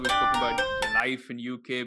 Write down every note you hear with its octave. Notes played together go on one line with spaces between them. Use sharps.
C5
D4 G4 D5
A#4
C5
A5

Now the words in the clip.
We've spoken about life in UK.